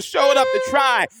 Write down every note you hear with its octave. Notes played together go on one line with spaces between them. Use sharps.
C5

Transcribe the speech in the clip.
showed up to try